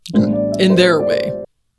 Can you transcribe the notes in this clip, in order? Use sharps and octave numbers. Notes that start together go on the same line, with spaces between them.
A1 A2 G3 B3 D4 C5
D5
E5
C5
C5
D5
C5